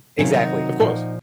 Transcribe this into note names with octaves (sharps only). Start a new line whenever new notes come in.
C3 D#3 F#3 C#4 F4
D#4 F#4
A#2 F3